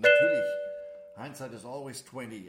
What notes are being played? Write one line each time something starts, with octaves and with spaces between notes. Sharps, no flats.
B4 D5 F#6 C7 E7 G7